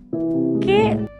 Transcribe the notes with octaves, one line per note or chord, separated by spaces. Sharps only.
E3
C3
G#3
A2